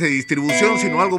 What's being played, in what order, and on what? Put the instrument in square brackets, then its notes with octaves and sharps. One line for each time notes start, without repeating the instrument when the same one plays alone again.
[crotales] B6
[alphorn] B3 [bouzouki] E4 B4 [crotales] C7